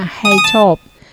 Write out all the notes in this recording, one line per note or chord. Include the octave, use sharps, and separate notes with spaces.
D#6
G#5
D#6
A5